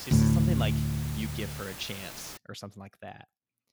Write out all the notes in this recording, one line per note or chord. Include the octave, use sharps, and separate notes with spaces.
D2 A2